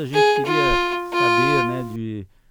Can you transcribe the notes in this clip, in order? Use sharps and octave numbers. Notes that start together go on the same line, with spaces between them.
G#4
F4
F4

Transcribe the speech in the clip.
a gente queria saber, né, de